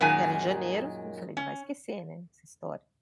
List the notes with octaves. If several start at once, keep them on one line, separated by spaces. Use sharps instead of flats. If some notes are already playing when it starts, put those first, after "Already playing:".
F#2 A#2 D#3 G#3 G#5
C#4